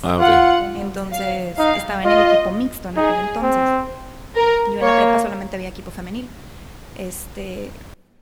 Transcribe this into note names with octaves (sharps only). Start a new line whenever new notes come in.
F4 F#5
F5
D#4 F5
F4 D#5
D#4 G#4
C4
A#4
A#3 C#5